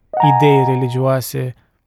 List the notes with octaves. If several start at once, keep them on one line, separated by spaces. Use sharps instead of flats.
D#5 F#5 G#5 A#5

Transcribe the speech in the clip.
idei religioase,